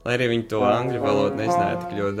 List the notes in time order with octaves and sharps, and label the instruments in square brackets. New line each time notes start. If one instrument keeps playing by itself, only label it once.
[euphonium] B2
C#3
F3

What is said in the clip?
lai arī viņi to angļu valodu nezināja tik ļoti